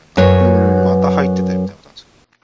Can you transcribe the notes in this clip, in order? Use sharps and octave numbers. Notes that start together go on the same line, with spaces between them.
F#2 F#3 B4 C#5